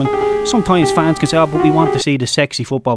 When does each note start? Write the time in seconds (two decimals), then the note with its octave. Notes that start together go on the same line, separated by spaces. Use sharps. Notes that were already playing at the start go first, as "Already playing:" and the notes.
0.05 G#4
0.13 G4
0.21 G#4
0.82 G4
1.55 F4
1.60 F#4
1.80 G#4
1.86 G4